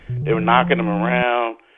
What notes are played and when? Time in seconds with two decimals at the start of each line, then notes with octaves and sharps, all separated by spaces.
0.09 B2
0.22 D3
0.33 F3